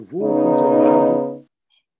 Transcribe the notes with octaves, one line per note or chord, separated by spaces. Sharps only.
C#3 B3 D#4